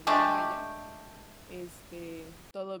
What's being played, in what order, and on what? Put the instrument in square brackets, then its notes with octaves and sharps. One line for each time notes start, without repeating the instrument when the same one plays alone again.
[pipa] G#3 A3 D4 G4